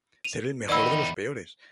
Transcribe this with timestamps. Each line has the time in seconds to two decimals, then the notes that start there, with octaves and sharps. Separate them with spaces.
0.25 D#7 F7
0.69 E2 D#3 D#4 D5 F#5 B5 E6 D#7